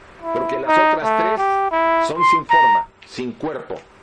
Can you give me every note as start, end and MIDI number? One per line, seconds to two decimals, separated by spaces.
0.22 0.60 64
0.66 0.94 63
1.03 1.33 57
1.37 1.71 67
1.71 2.08 64
2.18 2.38 84
2.50 2.80 82